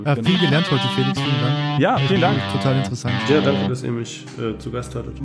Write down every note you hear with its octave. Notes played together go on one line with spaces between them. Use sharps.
E3
A3
G3
A3
G3
F#3
G3
C#3
D3
C#3
B2
A2
G2
G2
A2
G2